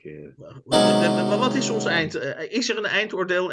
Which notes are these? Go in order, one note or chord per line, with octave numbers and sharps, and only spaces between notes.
C3 D#3 F#3 G#3 B3 C#4